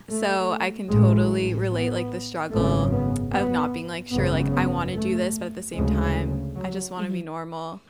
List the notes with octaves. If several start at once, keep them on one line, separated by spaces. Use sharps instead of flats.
A3
A1 A2 G#3
B3
G#1 F#2 C#3 A3
B3
B3
G#1 F#2 C#3 B3
B3
A3
D2 C#3 G#3
F#3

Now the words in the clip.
So I can totally relate like the struggle of not being like sure like I want to do this but at the same time I just want to mm-hmm. be normal.